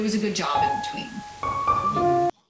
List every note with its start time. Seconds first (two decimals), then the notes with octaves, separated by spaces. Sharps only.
0.55 G#5
1.43 C#6
1.68 D6
1.96 F4